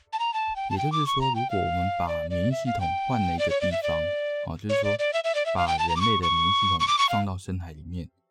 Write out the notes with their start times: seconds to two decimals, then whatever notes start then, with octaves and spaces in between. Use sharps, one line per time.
0.13 A5
0.19 A#5
0.33 A5
0.56 G5
0.70 A5
0.78 G5
0.92 D6
1.06 C#6
1.21 A#5
1.35 G5
1.50 F5
2.08 D5
2.30 D5
2.51 E5
2.66 F5
2.80 G5
3.39 D5
3.50 C#5
3.61 D5
3.72 E5
3.83 D5
4.69 C#5
4.84 D5
4.99 D5
5.13 E5
5.24 E5
5.35 D5
5.46 E5
5.57 F5
5.68 G5
5.79 A5
5.89 A#5
5.96 D6
6.01 C#6
6.22 C#6
6.80 C#6
6.88 D6
6.99 C#6
7.09 F5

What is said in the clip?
也就是说，如果我们把免疫系统换了一个地方，哦，就是说把人类的免疫系统放到深海里面，